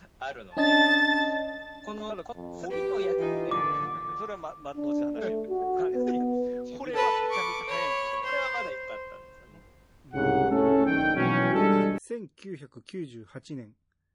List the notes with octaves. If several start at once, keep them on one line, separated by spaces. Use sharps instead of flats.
C#4 D4 D#5 A5 A6
F2
G4 B4
E3 D#4 F4
A#2 D3 D6
D4
A3
F#4
B3
A4 B4
C#6 D6
C#5 B5
C5
C2 G#2 C#3 F#5
A3 C#4 A4
A#1 D3 D#3 G5
B2 E3 F#3 C#4
G3 G#3 D4 A4